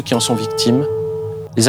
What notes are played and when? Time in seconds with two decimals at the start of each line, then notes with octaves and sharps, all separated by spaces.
0.13 A4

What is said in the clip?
qui en sont victimes, les